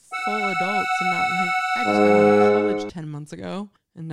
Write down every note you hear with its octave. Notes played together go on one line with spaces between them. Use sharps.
F#5 E6
G#2